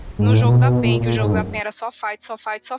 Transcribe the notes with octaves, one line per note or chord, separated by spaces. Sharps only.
G#2
A2
A#2
B2
A#2
A#2
A2
G#2
F#2